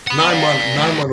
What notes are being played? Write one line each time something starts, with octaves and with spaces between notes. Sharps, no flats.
F#5 B5
D5 F5
E3 A3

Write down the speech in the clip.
najmanj, najmanj